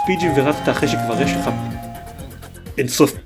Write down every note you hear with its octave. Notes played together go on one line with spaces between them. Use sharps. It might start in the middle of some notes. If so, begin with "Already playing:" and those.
Already playing: G#5
C3
F3 A3 C#4
A#2 F5
F3 A3 C#4
A#2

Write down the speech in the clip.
פיג'ים ורטטה אחרי שכבר יש לך אינסוף